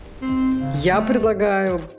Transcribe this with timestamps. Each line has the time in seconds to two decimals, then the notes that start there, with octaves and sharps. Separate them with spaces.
0.21 C4
0.59 C#3
0.92 A3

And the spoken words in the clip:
Я предлагаю,